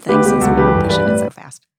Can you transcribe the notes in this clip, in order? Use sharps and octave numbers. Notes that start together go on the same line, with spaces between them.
D2 G4 B4
B2 G4
C#2 F#4 A4
E3 G4 B4
G2
G3 B4 D5
A2